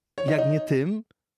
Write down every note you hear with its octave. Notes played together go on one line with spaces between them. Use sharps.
C#5
D#4
D#4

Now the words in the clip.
jak nie tym,